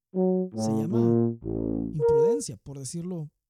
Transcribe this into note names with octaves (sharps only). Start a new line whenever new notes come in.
F#3
A2
A#2
A1
A#4